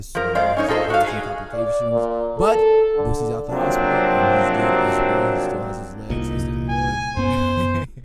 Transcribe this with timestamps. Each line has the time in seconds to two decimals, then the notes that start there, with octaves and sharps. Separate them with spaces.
0.15 F3 A#4
0.35 G#3 C5 D5 F5
0.57 C#4 D#4 C#5
0.68 D#4 F4 A4 C5
0.90 F#4 F5
1.07 G#4
1.54 D5
1.92 A#2
2.38 A4
2.95 D3
3.50 C3 F3 F#3 A#3 C4 D4
6.10 C2 A#2 D#4
6.69 G#5
7.17 F#2 B3 C5